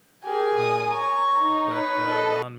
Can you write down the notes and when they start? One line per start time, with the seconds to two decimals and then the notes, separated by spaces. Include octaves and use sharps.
0.24 G4 G#4 A#4 G#5
0.57 D#6
0.91 C#5 A#5 C#6
1.38 D#4
1.72 B4 C#5
2.08 A4 D#5